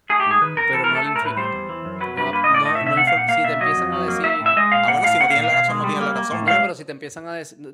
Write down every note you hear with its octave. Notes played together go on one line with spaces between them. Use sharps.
A3 G#4
G4
G#2
G#4
D#3 B4
E2 A#4
E3 A4
A#4
A3
A4
A3 A4
A#4
A2 B4
G3 C5
E2
E3
F#2
F#3 B4
G2 B4
A#3 B4
D#5
A2
D5
A3 D#5
E5
C3
E5
A3 F#5
F5
A#2 F#5
A#3 F5
B2 E5
F#3 D#5
F2
F#3
A#3
A#3 E5
A2
E5
G#3 D#5
A#2 F5
A#3 F#5
A2 F5
A#3 F#5
F5
A#2
F5
B2 F5
G#3
G3
A#3
A#3
A2
G#3 F5